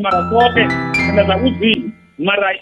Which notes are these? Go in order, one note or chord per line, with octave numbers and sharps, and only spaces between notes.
F2 E6
A6
C3 E3
B6
D7
F2 C7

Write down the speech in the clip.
mara sonke khandaza kuzini mara